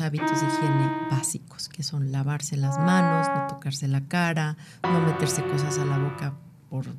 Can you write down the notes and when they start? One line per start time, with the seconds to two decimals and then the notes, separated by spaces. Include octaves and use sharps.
0.18 D#4 E4
2.64 C#4
4.84 G2 F3 F#4 B5